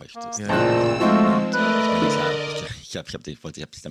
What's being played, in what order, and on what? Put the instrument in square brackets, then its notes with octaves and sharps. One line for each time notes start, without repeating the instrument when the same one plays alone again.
[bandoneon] A#3
[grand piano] A1 C#3 F#6 [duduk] A#2 [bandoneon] C5 D#5 A5 [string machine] E6
[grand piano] F3 C4 D#4 [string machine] G#3 [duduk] A3 [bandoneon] F4 F#4
[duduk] A3 [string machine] A#4 D5 D#5 [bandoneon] B4 F#6
[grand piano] D3